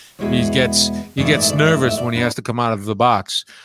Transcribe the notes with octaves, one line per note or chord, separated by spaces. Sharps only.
E2 B2 G#3 B3 E4 C#5
G#2 E3 A3 D5
E5
D5
E5
D5
E5
D5
E5
D5
E5
D5
B3 D4 B4